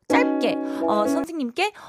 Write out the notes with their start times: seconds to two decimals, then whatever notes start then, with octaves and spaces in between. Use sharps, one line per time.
0.10 C#4 D#4 F#4 B4 D#5 G#5
0.80 E4 B4 E5 G#5
1.05 C#4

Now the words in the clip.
짧게 어 선생님께